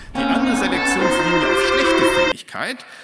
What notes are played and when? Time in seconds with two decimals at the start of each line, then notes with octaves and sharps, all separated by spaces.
0.15 A#3 C4 C#4
0.43 D#4
0.57 B3 C#4
0.71 A4
0.99 D#4 F4 C5
1.41 F4 G4
1.84 E4 F#4
2.05 D#4 F4